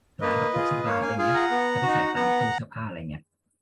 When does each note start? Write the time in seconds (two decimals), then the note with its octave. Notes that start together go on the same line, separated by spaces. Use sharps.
0.21 A#3 B4 D#5
0.54 F4 G#4
0.86 A#3 C#5 F5
1.02 F5 G#5
1.18 F4 G#4 F5 G#5
1.34 F#5 A#5
1.51 B3
1.83 D#4 F#4
2.15 B3 F#5 A#5